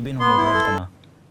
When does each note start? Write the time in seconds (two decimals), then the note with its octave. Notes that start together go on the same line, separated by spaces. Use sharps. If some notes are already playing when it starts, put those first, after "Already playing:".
0.20 B3 C6
0.37 E4
0.45 C6
0.54 A4